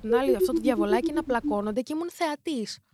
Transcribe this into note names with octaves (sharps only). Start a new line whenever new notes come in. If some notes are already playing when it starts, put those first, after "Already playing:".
A#4
F#4
F#4
E4
D4
E4
F#4
E4
E4
C#4
D4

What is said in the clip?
την άλλη αυτό το διαβολάκι να πλακώνονται και ήμουν θεατής.